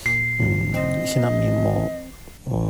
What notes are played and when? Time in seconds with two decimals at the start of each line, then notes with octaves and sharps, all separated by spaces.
0.06 A#2 C7
0.74 C4 D#5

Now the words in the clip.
うん、避難民も